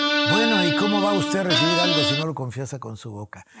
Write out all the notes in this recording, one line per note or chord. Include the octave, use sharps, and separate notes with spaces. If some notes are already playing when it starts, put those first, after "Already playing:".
Already playing: D4
D#4
E4
D4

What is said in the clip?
bueno, ¿y cómo va usted a recibir algo si no lo confiesa con su boca?